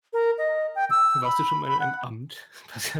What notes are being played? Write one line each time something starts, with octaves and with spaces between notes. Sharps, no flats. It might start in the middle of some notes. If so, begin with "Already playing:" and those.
A#4
D#5
G5
E6
B5
B5
F#5